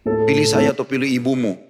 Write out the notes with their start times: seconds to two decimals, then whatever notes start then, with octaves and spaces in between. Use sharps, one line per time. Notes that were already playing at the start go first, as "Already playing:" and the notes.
0.05 A2 A4
0.53 E3 A3 C4 A4